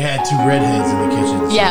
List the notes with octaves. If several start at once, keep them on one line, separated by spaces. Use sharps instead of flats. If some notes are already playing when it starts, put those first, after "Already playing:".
F#4 G#5
C#4 F#5
G#3 F#5
G#4
C#4 A#4
C#4 G#4
G#3
G#3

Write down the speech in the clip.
had two redheads in the kitchen. At the same Yeah,